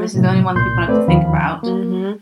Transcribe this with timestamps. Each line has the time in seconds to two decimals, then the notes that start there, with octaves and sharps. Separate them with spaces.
0.15 A2 C3 F#3
0.55 C2 A#2 C6 G6
0.88 A3 C4 B4 D5
1.08 D#2 D#3 F3 F5 B5
1.63 A#3